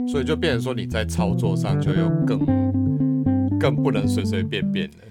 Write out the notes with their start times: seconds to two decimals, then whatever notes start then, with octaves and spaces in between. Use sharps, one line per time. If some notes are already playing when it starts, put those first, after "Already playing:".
Already playing: B3
0.13 E2
0.53 B2
0.92 E2
1.18 F3
1.30 B2
1.44 E3
1.69 G2 D3
1.86 D3
1.96 E3
2.09 D3
2.22 C4
2.41 D4
2.48 G2 C4
2.74 C4
2.86 D3
3.00 C4
3.26 G2 C4
3.51 D4
3.65 D3
3.78 C4
3.97 C4
4.04 G2 B3
4.24 A3
4.42 D3
4.62 G3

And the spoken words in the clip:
所以就变成说你在操作上就又更更不能随随便便的。